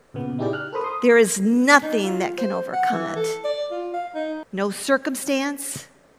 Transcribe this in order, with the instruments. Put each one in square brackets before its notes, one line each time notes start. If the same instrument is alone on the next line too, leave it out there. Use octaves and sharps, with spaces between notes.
[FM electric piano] A#2 C#3 B3
D#4 E4 G4 G#4 D5 G5
F6 F#6
A4 A#4 C5 B5 D#6
C6 D#6
[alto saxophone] D#4
F4
C5
F#5
E3
A4
D5
F4
F5
D#4